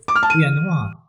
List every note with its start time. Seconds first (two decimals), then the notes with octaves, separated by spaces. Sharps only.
0.08 D6
0.15 F6
0.23 A5
0.30 D#7